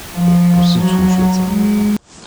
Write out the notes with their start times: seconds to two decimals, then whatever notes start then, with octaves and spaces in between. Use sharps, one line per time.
0.14 F3
0.78 F#3
1.44 G#3